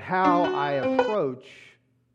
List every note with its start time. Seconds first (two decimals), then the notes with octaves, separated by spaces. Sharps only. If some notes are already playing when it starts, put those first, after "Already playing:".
0.25 D4
0.44 F#4
0.83 C4
0.99 B4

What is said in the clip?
how I approach